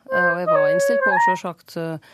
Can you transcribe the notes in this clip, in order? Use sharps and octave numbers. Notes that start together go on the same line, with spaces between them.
C5
D#5
C#5
C5
G#5
A#5